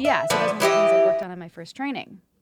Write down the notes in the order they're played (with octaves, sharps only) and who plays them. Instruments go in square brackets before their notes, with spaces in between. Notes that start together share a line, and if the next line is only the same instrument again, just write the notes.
[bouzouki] E5
D3 F3 B3 D5
E3 E4 G4 D#5